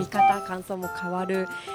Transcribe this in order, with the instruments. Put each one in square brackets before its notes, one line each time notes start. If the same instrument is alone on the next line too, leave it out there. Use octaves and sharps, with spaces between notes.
[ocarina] G5